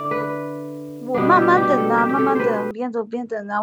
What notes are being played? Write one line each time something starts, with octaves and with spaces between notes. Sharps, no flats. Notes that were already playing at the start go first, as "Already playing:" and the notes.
Already playing: D3 E4 D5
B4
B2 G3 B3 D4
G4
G4
A4
G4
G4
A4
B4 C5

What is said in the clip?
我慢慢等啊，慢慢等，边走边等啊。